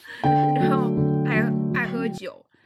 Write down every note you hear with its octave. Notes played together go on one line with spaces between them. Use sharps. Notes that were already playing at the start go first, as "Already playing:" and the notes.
D3 G5
F#3 A3
D3
F#3 A3
F#3